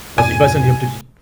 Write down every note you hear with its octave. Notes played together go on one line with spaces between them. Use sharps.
F2 G#2 B2 G#5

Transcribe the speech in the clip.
Also ich weiß ja nicht, ob du die.